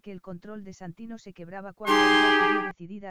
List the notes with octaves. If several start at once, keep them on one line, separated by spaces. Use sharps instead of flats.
D#4 G4 G#4 C6